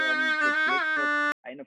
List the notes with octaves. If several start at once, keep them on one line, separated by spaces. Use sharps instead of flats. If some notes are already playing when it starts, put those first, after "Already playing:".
Already playing: D#4
D4
D#4
F#4
D#4
D4